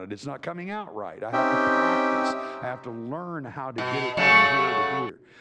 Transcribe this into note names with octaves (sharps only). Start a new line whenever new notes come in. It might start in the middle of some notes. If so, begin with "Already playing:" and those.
C4 C#4 D#4 G4 E5 G5
B2
C#3 F#3 A3